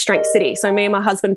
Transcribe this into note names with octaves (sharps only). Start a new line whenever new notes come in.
G4 G#4 A#4 D5 D#5
G5 A#5 G6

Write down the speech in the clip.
Strength City. So me and my husband